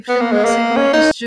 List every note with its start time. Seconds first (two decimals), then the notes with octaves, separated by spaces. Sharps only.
0.09 B3
0.21 A#3
0.32 G#3
0.44 A#3
0.76 C#4
0.93 D#4